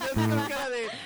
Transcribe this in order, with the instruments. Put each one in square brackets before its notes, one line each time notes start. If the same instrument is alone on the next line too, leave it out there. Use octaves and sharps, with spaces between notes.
[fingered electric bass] A2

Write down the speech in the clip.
hace con cara de